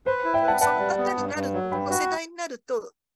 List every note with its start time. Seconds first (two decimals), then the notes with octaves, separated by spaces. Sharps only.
0.06 B4 C5
0.25 E4
0.34 E5 G5
0.43 B4 F#5 A5
0.61 B4 F#5 A5
0.79 G3
0.98 B3
1.17 G2
1.35 G2
1.53 F#3
1.71 G2 G5 B5
1.90 F#4